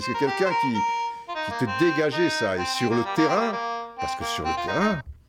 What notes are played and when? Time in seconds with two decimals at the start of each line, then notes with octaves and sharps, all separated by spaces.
0.02 C5
0.14 A#4
0.27 G4
0.45 C5
0.50 A#4
0.74 A#4
1.28 F4
1.35 D#4
1.50 A#3
1.67 C4
2.13 D#4
2.59 C4
2.74 C4
2.90 A#3
3.05 G3
3.17 A#3
3.29 C4
3.36 A#3
3.40 G3
3.52 A#3
3.98 C4
4.21 A#3
4.45 C4
4.57 F4
4.67 D#4
4.80 D#4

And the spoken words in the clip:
C'est quelqu'un qui, qui te dégageait ça. Et sur le terrain, parce que sur le terrain,